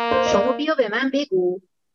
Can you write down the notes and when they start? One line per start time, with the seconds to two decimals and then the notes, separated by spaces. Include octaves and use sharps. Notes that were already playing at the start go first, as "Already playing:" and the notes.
Already playing: A#3
0.11 C5
0.26 D#5
0.32 D5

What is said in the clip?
شما بیا به من بگو